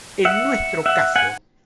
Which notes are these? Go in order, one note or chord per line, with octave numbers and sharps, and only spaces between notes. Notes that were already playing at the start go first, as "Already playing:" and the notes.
E5 F#5
E5 F#5
F#5 G#5